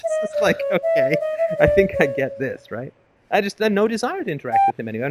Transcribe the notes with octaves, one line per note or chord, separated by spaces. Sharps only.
E5
D#5
D5
C#5
E5
D5
D#5
E5
D#5
D5
C#5
G5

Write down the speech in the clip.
It's just like, okay, I think I get this, right? I just have no desire to interact with him anymore.